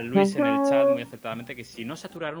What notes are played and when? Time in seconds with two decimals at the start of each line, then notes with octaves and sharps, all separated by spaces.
0.14 G3
0.38 D4
0.42 C#4